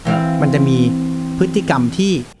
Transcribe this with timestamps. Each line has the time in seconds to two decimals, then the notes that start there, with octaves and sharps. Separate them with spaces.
0.05 E3 C4 F5